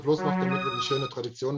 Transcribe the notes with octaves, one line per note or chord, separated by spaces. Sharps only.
F#3
D#6